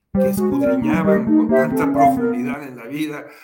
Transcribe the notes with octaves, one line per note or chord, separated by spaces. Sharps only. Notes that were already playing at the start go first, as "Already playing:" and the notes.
G3 G4 C5
G3
G#3 F#4
C#4
A#4 D5
C4
A#3 D#4
F#3
G3 G4 A#4 D#5
A3
A3 D#4
A#3 G4 C5 E5
C4 A4
C#4
C#4 D5 F5
C4
B3 A#4